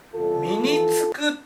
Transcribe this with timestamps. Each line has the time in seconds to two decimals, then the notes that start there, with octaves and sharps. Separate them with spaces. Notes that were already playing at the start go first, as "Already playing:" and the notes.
0.14 E2 C3 G3 F4 A4
0.57 F2 E3 B3